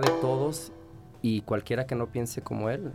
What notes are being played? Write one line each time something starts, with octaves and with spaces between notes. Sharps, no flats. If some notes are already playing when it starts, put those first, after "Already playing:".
E3 G3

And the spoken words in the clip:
de todos y cualquiera que no piense como él